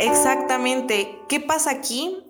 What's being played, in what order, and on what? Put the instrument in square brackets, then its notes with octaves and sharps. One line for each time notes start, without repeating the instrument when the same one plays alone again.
[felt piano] D4 F#4 D5 [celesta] A5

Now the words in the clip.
Exactamente. ¿Qué pasa aquí?